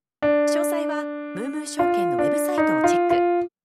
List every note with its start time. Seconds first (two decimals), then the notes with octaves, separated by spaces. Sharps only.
0.22 D4
1.79 F4
2.19 D4
2.58 D#4
2.84 F4
3.10 F4